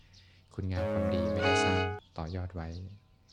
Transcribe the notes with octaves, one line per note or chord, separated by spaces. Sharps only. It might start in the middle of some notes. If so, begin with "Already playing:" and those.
G#2 C#5
F#2 G#4 F#5